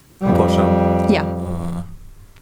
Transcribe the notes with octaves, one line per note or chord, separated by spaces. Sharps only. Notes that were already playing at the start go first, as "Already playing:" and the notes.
F2 G3